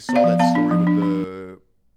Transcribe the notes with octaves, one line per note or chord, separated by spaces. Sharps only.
B3
D5 F5
F3
B3 F5 A5
D4
F3
D4
D4